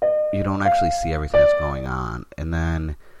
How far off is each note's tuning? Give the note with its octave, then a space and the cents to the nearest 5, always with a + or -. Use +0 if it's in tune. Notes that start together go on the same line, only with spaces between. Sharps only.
D#5 -40
F5 -10
D5 +0